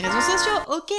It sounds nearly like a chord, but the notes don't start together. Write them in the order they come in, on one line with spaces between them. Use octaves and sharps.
A#4 D4 F4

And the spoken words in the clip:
réseaux sociaux, ok,